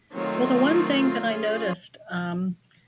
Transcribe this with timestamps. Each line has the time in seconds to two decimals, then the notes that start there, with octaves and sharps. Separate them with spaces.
0.15 D#3 F#3 A3 C4 F4
1.27 C#4 F4 G#4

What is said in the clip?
well, the one thing that I noticed um,